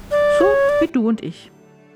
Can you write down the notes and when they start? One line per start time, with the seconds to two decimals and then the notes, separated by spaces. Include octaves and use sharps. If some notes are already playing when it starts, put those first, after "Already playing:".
0.11 D5
0.40 C#5
0.69 D5